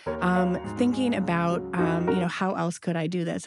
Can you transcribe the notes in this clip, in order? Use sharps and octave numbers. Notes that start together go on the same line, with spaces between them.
D#2 A#4 C#5
F#3 C#5 F5
G#2
G#3
C#2
F#3
F2 D#4 F#4
F#3 F#4 A#4